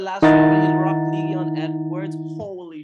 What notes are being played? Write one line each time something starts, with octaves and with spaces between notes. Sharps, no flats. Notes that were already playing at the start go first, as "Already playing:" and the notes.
D#3 D#4 E4 F#5 A#5 A6